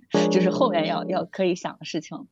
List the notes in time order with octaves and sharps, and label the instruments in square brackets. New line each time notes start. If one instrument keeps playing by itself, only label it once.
[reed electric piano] F3 G#3 D4 G#4 A#4 C#5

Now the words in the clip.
就是后面要要可以想的事情。